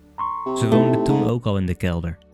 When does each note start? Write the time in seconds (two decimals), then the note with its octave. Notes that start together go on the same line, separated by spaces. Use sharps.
0.18 A#5 C6 C#6
0.46 C3
0.72 A3 D#4 E4
1.08 G#2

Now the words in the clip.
Ze woonde toen ook al in de kelder,